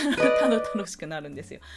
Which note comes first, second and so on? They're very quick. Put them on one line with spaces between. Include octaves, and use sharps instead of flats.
B4 D#5 D5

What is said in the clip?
たどたどしくなるんですよ。